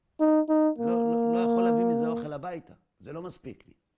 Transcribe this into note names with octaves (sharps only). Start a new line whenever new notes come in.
D#4
D#4
A#3